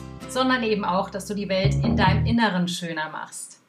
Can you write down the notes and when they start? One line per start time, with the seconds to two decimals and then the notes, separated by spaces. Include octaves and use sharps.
1.64 C2 C#3
1.83 E1 D#2 A#3
2.06 D#2 A#2 D#3